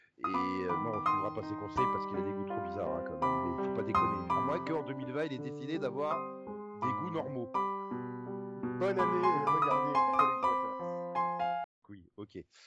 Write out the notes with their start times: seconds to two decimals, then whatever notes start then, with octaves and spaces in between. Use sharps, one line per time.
0.24 D#6
0.33 B3 B5 D6
0.69 D#3 B5 D6
0.93 D6
1.06 D#3 C6 D#6
1.42 D#4
1.77 G3 B5 D6
2.14 G3
2.50 F4
2.86 C4
3.22 C3 B5 D6
3.58 G3
3.95 F2 C6 D#6
4.30 C3 B5 D6
4.66 D4
5.02 D4
5.39 D3
5.74 G3
6.10 C4 C6 D#6
6.47 G#3
6.82 G#2 B5 D6
7.19 C4
7.54 G3 B5 D6
7.91 B2
8.26 G3
8.63 B2
8.99 G#3 B5 D6
9.23 G#5 C6
9.35 D3
9.47 B5 D6
9.62 D#6
9.71 C4 B5 D6
9.95 G#5 C6
10.08 C4
10.13 D6
10.19 C6 D#6
10.43 C4 B5 D6
10.79 F3
11.15 F3 G#5 C6
11.39 F5 G#5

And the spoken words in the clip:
Et euh, non, on suivra pas ses conseils parce qu'il a des goûts trop bizarres hein, quand même. Mais il faut pas déconner. À moins qu'en 2020, il ait décidé d'avoir des goûts normaux. Bonne année regardez Falling Waters. Oui, ok.